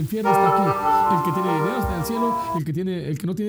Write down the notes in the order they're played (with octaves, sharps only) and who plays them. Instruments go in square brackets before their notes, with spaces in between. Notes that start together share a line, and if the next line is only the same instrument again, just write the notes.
[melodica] G3 A#4
A4
G3
G4
D4
A4
F4
G3
A#4
G3
A#3
E4
E4